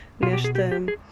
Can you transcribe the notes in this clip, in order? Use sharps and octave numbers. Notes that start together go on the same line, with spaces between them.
B2 F4
G4
G#4
G4
G4
G#4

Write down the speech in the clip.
nesta,